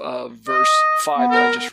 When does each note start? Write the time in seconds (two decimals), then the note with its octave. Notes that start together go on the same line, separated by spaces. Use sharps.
0.48 D#5
1.18 B3
1.31 A#4